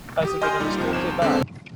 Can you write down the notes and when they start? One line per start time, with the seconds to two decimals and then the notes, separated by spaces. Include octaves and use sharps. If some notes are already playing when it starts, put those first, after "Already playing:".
0.25 G4 D#6
0.41 G4 D#5 G#5 C6 F6 G6
0.60 A#2 G3 D#4
0.78 D#2 C3 F3
0.93 G1 E7
1.22 D3 G#3 B3 C4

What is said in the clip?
対数的にしておけば、